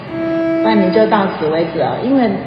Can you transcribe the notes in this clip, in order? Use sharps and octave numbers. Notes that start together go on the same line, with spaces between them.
E4